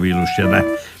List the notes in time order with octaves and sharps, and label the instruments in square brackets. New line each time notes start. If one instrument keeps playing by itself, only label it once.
[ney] F#5
[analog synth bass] E4 [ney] D5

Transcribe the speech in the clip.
vylúštené.